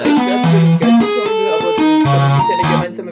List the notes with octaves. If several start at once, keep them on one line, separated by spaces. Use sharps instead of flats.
D4
B3
E3
A#3
G#4
A4
A4
D#4
C#3
A#5
D#2